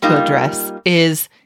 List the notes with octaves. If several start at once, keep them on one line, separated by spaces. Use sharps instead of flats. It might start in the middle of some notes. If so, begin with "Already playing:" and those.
G3 A#3 D#4 F4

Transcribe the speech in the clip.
to address is